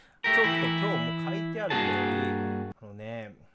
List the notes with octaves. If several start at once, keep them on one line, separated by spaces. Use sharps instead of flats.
A3 G4 A#4
E3 E4
G2 F#3 A#3 F#4 G#4 A5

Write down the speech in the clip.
ちょっと今日も書いてある通り、あのね、